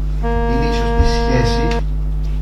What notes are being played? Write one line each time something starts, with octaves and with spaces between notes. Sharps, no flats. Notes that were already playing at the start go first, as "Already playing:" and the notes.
A#3